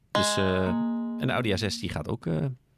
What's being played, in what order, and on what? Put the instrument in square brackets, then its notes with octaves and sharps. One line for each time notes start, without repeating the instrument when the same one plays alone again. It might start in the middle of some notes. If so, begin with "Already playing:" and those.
[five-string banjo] G#3
[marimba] A#3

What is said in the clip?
Dus, eh, en de Audi A6 die gaat ook